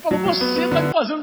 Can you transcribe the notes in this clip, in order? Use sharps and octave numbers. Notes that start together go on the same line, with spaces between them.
F#3
F#3
B3
B3
D3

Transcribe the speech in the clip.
falou: Você está me fazendo